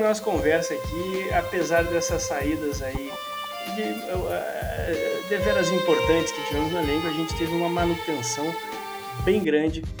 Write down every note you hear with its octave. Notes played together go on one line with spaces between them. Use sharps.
C5
D5
F5
C#5
C5
A#4
A4
G#4
A#4
A4
G4